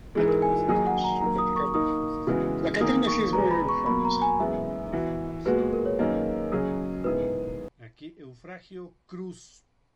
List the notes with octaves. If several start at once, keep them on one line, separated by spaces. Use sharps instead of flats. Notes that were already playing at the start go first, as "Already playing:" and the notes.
G#2 E3 G#3 G#4
A#4
G#5
D#3 F#3 A#3 D#4 G#4 G#5
F#5
A#5
D#3 F#3 A#3 A#5
D#6
C#6
D#3 A#3 D#4 D#6
C#3 E3 G#3 B3 F#4
E2 D#3 A#3 D#6
C#6
E2 B2 G#3 B3 A#5
B5
C#6
B2 F#3 A#3 B5
A#5
G#5
F#2 E3 G#3 B3 E5
E3 B3 F#4
A#2 G#3 B3 F#4 B4
G#4
A#4
C#5
F#2 D#3 A#3 D#5
C#3 F#3 C#4 G#4
D#3 G#3 B3 E4 G#4 B4